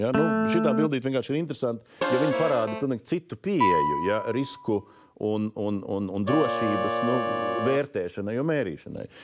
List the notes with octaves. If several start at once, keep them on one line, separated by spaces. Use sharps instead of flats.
A3
C#4 D4 F4 C5
A#3 E4 C#5
D4
A3
B5
A#2 C#5 D5